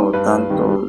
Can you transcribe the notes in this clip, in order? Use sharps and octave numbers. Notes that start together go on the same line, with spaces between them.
G2 B4
D#3 G3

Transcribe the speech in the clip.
o tanto